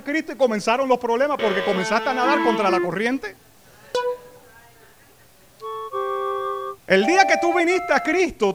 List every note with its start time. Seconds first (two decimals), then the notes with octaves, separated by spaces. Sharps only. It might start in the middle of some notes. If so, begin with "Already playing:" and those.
1.40 A#4 C#5
1.76 A3
2.24 E4
2.68 F4
3.95 B4
5.62 A4 C#6
5.92 G4 C5 C#6 D6
7.00 D5 E5 G5
7.69 F5 E6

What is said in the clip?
Cristo y comenzaron los problemas porque comenzaste a nadar contra la corriente. El día que tú viniste a Cristo,